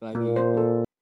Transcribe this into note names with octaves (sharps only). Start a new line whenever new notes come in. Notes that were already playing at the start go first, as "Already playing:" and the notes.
A#2 A#3
C5
A4